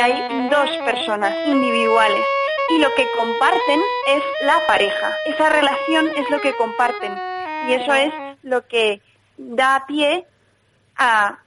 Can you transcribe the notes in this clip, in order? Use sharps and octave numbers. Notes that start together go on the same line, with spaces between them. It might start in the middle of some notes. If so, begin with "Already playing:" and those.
Already playing: B3
A#3
B3
C#4
D#4
E4
C#4
B3
E4
E4
C#5
D#5
C#5
B4
A#4
A#4
A#4
B4
C#5
D#5
B4
C#5
D#5
C#5
B4
A#4
G#4
A#4
G#4
F#4
F#4
D#4
B3
A#3
B3
D#4
C#4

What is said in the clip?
hay dos personas individuales y lo que comparten es la pareja. Esa relación es lo que comparten y eso es lo que da pie a